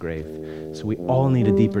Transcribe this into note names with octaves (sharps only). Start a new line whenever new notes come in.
D#2
F2
G3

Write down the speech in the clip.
grave? So, we all need a deeper